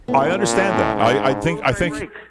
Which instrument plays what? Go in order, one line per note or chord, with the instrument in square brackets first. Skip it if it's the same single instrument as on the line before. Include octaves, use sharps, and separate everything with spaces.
[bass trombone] A2 [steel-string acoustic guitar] B3
[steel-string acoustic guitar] C4
[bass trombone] A#2
[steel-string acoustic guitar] C#4
[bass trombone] A2
[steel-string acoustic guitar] C#4
[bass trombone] G#2 [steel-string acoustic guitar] D4
[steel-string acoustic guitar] D4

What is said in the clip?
I understand that. I, I think I think.